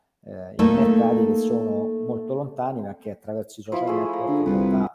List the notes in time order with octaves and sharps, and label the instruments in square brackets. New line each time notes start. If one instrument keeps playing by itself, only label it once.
[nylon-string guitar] A3 A#3 D#4 A4
[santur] F3 E4 B5
A3 G#4
A#5
[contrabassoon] D3
[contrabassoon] C2 [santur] B4